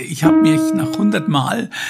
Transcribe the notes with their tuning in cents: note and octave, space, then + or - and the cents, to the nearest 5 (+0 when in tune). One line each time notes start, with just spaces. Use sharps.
D#4 +30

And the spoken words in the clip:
Ich habe mich nach 100 Mal